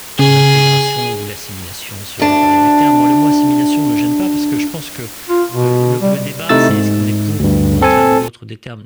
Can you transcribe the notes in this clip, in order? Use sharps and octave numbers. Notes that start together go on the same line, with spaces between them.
C#3 G#4
D2 D4
F4
B2
G3
C3 A3 D#4 E4 E6 A6
G#2
D2 G2
C4 A4 C5 G#5 A5